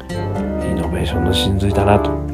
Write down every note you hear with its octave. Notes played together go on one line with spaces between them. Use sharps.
A#1 D#2 G#2 C#3 D4 A4
G#1 D#4
D3 B3 B4
G3 D4 E4 F4 G4 G#4